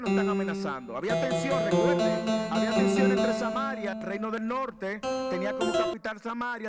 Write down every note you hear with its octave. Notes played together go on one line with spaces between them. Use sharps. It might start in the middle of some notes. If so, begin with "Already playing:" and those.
G3
E3
E3
E3
F3
A3
A3
A3
A3
G3
G3
A3
C4
F4
E4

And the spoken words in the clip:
nos están amenazando? Había tensión, recuerde, había tensión entre Samaria, el reino del norte, tenía como capital Samaria,